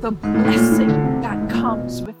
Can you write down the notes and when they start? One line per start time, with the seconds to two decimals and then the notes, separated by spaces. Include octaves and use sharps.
0.24 G#2
0.34 A2
0.45 A2
0.56 A#2
0.72 A2
0.88 D3
1.04 C3
1.30 G#2
1.41 A2
1.52 A#2
1.68 B2